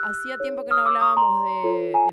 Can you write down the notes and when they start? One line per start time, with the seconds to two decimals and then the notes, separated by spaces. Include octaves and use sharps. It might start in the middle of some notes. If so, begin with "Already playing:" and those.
Already playing: G4 E6 F#6
0.40 D#4 G#4 C#5
0.71 D#6 F6
0.86 D6 E6
1.01 C#6 D#6
1.17 A#5 C6
1.64 F4 A4 C#5
1.94 G#5 A#5